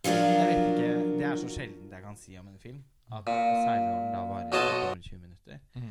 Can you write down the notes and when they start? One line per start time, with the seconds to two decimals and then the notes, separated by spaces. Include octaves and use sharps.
0.04 F3 F#3 D4 F4 A#4
3.27 A#2
4.52 B1 F#4 C#5 D#5 A5 C6